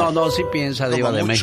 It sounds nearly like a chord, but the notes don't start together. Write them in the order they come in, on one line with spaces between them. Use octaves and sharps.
B4 C5 B5